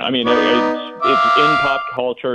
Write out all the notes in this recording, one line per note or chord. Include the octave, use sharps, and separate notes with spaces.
B3 D#4 D5
E5 F5 D6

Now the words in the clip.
I mean, it's it's in pop culture.